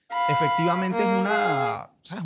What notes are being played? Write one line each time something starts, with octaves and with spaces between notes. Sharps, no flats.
F5 B5
A#3
G#4 F5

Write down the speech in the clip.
efectivamente es una, ¿sabes?